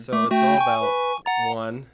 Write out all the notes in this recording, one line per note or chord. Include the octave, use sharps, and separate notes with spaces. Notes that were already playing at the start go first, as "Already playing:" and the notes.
A3 D6
A3 F#4 G5
G#5 C#6
B4
F#5 A#5 A6